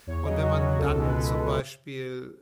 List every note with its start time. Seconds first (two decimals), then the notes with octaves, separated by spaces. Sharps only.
0.07 E2 C#5
0.25 C#3 F#3 D#5
0.43 E2 F#4
0.61 C#3 F#3
0.78 C#2 A4
0.96 B2 G#3
1.05 B4
1.15 C#2 A4
1.33 B2 G#3